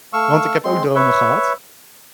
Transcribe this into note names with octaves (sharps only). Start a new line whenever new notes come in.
A3 F5 C#6 E6
G#3 C4 C6
B4 C#5 E5